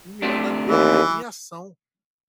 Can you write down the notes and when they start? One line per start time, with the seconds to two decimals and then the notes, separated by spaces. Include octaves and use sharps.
0.22 C3 A3 D4
0.68 D#2 E3